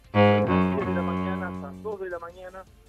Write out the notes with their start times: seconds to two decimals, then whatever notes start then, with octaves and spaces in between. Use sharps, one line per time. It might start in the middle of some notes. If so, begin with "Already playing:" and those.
0.14 G#2
0.48 F#2
0.81 F#2